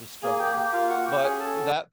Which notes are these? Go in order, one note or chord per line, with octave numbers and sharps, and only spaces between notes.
A#3 G#4 G#5
G#5
G4 G5
A#3 G4 G5
F4 F5
F#4 F#5
G4 G5
C#4 G#4 G#5
A4 A5
F#4